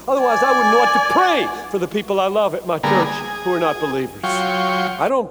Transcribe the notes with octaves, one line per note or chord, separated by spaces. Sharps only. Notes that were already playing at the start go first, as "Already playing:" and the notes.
D5 G#5
D3 G3 A#3 B3 G#4 A#4
G#4
F#3 F4 C#5 G5